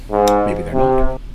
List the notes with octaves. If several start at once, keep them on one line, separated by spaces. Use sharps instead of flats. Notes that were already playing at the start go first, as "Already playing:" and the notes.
G#2
C3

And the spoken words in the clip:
Maybe they're not.